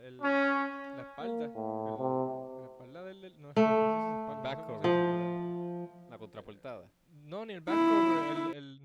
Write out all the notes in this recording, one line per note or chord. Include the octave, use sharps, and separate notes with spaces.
C#4
A#3
A2
C3
A3
F3
E4